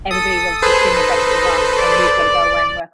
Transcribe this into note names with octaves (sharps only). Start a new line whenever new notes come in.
A4 D#6
G#4 A4 B4 C5
D#4
D5